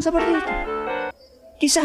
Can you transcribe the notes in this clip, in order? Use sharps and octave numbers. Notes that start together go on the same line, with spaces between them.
A3 E4 F#4 G4 A#4
F#4 G4
G#3 C4 D4 F4 G#4 F5
D2 A4
F#3 A#3 D4 B4 C5 F#5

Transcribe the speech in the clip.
seperti itu. Kisah